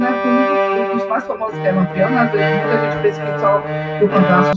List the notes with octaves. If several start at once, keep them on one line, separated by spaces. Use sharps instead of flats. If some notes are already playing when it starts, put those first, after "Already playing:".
Already playing: G3
D#3
D#3
D#3
D3
D#3
D3
D#3
D3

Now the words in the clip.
né? Inclusive um dos mais famosos que é Lampião, né? Às vezes muita gente pensa que, só, que o cangaço